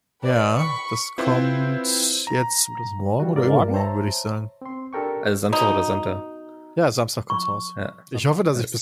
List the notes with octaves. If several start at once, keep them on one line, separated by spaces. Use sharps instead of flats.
B4 D5
B5 C#6
C4 E4 F4 B4 C5
A#5
D#3 G3 F4 F#4
F4 A#4 D5
C5 C#5 E5 A5 A#5
C4 C6
D4 G4 A4 A#4 G5 C#6
B2 D#4
C#6